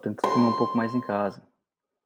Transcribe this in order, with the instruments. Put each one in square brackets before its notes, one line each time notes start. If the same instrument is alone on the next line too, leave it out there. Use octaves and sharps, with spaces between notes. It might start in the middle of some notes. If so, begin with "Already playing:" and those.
[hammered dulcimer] C6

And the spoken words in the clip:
Tenta comer um pouco mais em casa.